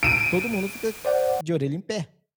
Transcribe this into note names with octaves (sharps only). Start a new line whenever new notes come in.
D7 D#7
C5 D5 F#5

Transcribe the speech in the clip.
Todo mundo fica de orelha em pé,